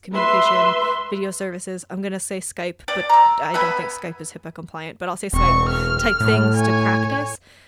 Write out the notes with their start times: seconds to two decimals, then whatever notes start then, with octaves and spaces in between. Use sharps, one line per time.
0.13 B4 E5 C6
2.88 D5
3.09 A#5 E6
3.54 B3 E5 G#5 B5
5.33 E1 C4 C#6
5.70 F6
6.20 A2
6.55 C#5 G#5